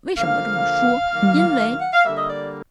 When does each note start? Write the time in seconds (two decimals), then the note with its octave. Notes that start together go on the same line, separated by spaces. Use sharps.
0.17 D3 F3 A#3 F5
1.11 D#3 F#3 A#3
1.80 F#5
1.93 F5
2.05 D3 G3 A#3 E5
2.17 D#5
2.28 D5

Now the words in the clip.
为什么这么说？因为。